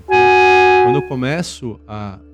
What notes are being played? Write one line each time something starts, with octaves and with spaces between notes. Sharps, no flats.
F#4 G#5